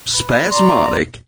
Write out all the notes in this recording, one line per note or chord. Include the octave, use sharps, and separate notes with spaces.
B4
D5 A#5 C6